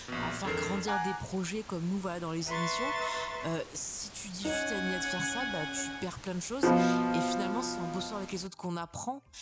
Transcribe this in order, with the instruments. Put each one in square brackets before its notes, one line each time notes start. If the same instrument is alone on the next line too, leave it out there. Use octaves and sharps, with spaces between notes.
[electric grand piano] A#1 B2
F2 G#2 D4 A4 A#4 C7
F#5 G#5 A#5 D6 F#6
[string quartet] B4 E5 A#5 C6 C#6 A6
[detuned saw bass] C#4 [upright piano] D#4 [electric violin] F#5 G#5
[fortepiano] B2 F3